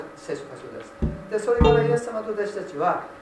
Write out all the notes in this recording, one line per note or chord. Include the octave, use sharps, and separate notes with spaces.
G3
D3 F#3 C#4 A4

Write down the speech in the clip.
聖書箇所です。でそれからイエス様と弟子たちは